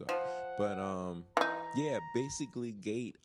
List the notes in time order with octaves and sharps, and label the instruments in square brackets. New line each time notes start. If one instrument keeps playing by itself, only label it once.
[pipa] F3 [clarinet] F#5
[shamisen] E3 D#4 [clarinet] A#5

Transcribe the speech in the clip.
up. But um, yeah, basically Gate.